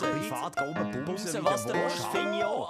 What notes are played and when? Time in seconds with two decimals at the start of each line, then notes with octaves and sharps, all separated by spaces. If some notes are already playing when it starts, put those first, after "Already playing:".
0.03 D#4
0.57 F5
0.76 G#2
1.46 D5
1.74 F3
2.15 F4
2.40 F5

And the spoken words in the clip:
doch privat gehen, bumsen, bumsen, was du du willst, finde ich auch.